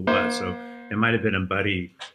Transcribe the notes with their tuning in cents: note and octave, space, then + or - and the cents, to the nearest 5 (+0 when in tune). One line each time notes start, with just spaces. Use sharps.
A#3 +40 C5 -5 E5 +0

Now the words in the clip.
was. So it might have been a buddy,